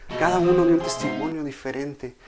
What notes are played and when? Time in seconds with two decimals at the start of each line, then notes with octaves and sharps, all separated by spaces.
0.11 B2 A3 D#5
0.28 E3 F#7
0.44 C4 F#4 C5 D#6
0.80 B2 G#4 E5 C6
1.00 G#2 C4 D#4 C5 E5 C7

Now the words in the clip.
Cada uno dio un testimonio diferente.